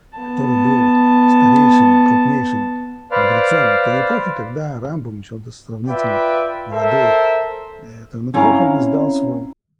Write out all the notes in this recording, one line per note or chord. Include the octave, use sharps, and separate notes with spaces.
B3 A5
B4 C5 D5 F5
F4 B4 D5 E5 G5
A4 A#4 C5 E5
C4 C#4 E4 F5 A#5